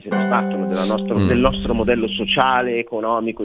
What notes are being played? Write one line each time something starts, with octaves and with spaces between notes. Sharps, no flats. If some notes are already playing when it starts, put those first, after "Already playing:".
G3 C5 F#5